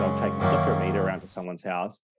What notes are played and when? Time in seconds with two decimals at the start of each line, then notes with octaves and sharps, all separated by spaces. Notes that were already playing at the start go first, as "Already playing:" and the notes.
Already playing: F#2 C#3 G#3 C#4
0.40 F#2 D#3 A#3 C#4 E4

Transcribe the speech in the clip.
I'll take a flicker meter around to someone's house